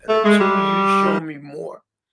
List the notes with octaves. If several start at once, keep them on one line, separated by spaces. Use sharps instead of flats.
A3
G#3
G3
D#3